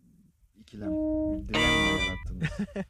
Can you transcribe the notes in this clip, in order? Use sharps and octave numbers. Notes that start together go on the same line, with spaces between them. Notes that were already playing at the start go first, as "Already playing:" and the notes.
D#4
F#2 D#3 B5 D6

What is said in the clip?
ikilem, bir dilemma yarattınız.